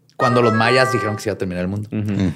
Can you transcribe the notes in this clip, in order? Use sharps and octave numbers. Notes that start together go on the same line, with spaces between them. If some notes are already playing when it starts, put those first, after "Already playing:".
D#5
G4
E5
C#5
G4